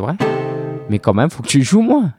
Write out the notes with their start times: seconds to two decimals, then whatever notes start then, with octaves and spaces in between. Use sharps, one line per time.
0.20 C3 D#3 C4 G4 A4